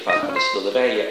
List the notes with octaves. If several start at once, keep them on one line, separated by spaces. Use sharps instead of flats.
D#5
D#4
D4
C#4
C5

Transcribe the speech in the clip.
vaak van de schilderijen.